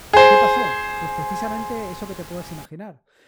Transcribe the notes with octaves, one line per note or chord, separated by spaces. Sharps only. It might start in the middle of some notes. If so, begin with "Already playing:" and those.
G#4 C5